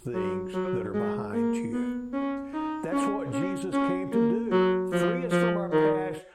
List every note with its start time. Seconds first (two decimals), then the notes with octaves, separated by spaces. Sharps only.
0.14 F#3
0.54 F#3
0.94 G#3
1.33 A#3
1.73 B3
2.13 C#4
2.53 D#4
2.92 C#4
3.33 C#4
3.73 C#4
4.12 A#3
4.52 F#3
4.92 F3
5.32 F3
5.72 D#3